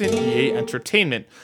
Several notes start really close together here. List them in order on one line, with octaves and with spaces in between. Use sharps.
A4 A3 A#3 G3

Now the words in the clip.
and EA Entertainment.